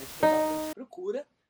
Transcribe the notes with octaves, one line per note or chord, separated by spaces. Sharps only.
D#4